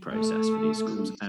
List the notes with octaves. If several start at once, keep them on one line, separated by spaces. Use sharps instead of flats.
A3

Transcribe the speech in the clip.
process for these schools, mm.